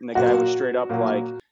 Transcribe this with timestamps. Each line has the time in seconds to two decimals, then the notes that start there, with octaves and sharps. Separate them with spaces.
0.15 A#2 F#3 A#3 F#4
0.89 A#2 F#3 A#3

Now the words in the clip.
and the guy was straight up like,